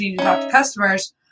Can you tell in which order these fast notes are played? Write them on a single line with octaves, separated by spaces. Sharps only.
C#4 D#4 E5